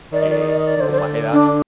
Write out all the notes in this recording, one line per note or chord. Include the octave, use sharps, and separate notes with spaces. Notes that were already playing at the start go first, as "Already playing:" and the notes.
D#3 D5
D#5
D5
D#5
D5
D#5
D5
D#3
D3 C5
C5
D5
D4